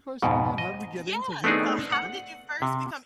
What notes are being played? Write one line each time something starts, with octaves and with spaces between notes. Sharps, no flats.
F2 G#2 B2
D#5
A3 B3 C4 D4 D#4 G#4
F#5
C3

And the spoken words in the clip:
question again? How did we get yeah, into VR? So how did you first become